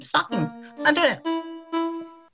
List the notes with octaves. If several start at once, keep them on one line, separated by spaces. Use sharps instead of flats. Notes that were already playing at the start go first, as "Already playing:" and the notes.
A#3
D4
E4
E4